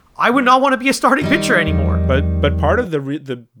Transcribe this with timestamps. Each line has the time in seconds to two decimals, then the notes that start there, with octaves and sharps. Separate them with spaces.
1.21 D#3 G3 D#4
1.67 E2 F3